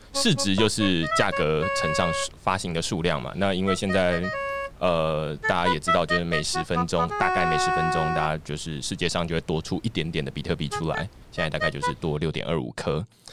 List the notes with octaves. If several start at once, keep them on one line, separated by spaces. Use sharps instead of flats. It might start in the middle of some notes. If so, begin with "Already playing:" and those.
C#4
C#4
B4
C#5
D#5
E5
D#5
C#5
C#5
E5
D#5
D#5
D#5
C#5
A4
B4
E5
D#5
D#5
F#4
B3
B3
G#4
F#4
G#4
A4
D#5
D#5
B4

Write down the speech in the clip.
市值就是价格乘上发行的数量嘛。那因为现在呃，大家也知道，就是每十分钟，大概每十分钟，大家就是世界上就会多出一点点的比特币出来。现在大概就是多六点二五颗，